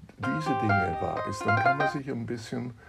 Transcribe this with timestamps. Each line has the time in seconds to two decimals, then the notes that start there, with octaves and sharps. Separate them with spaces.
0.23 C5 F5
0.46 G4
0.69 G4 F5
0.93 D#5
1.16 C5 D#5
1.41 F4
1.48 F5
1.57 G5
1.64 F4 F5
1.80 D#5 G5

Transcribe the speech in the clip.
diese Dinge weiß, dann kann man sich ein bisschen